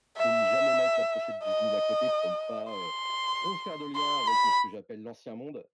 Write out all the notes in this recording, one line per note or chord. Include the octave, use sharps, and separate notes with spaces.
E5
D#5
C6
C6
B5